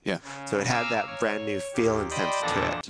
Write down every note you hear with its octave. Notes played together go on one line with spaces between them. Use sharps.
C#3
F5 G#5 A#5 D6 E6 F6
C#5
D#2 G4
C5 D5 D#5 G5 B5
E2 A#2 F3 D4 A4 A#6